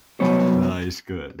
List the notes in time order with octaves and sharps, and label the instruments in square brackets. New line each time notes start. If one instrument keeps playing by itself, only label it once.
[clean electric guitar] C2 F#3 B3 C5 C#5